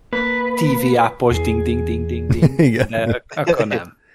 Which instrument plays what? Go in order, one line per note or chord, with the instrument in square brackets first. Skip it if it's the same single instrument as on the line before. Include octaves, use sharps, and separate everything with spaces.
[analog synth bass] A#3 [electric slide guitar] B4
[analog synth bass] E2 [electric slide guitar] G#4